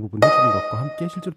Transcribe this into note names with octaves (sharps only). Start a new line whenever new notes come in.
D#5